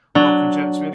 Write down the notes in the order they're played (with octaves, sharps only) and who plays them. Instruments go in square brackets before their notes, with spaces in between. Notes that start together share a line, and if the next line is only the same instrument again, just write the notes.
[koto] F#3 [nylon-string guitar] D4